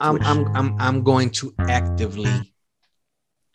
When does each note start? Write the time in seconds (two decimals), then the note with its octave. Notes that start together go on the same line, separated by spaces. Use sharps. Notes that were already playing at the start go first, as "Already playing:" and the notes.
0.20 G#2
1.59 F2
2.25 B2